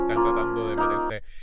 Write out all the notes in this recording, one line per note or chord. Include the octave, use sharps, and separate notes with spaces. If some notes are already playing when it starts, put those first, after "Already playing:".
Already playing: F3 C#4
A#3 F4
A#3 D#4